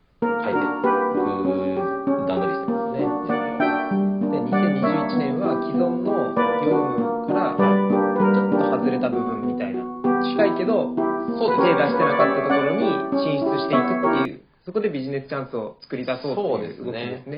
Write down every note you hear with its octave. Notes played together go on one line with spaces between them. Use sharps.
A#3 A#4
D4 F#4 A#4
A#3 G4 B4
D4 F#4
C#4
G4
C#4
G4
A#3
D4 F#4
A#3 D5 F#5
D4 F#4 E5 G5
G3
A#3 D4
G3 D5 F#5
A#3 D4 C#5 E5
B3
E4 G4
B3
E4 G4
A#3 B4 D5
D4 F#4
A#3
D4 F#4
G3 B4 D5
A#3 D4 G4
B4
G3 A#4
A#3 D4 G4
B3
F#4
B3
F#4
B3 G4
E4 G4
B3
E4 G4
A#3
B4
C#4 G4 A#4 C#5
A#3 B4
C#5
D5
G4 C#5 E5
C#4
C#4 D5 F#5
E4 G4
C#4
E4 G4
B3 C#5 E5
E4 G4 A#4 C#5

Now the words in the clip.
変えていく段取りしてますね、準備を。で2021年は既存の業務からはい。ちょっと外れた部分みたいな。近いけどそうですね。手出してなかったところに進出していくっていうそこでビジネスチャンスを作り出そうっていう動きですね。